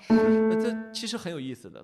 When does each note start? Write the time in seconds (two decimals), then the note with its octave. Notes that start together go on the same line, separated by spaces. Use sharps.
0.10 A3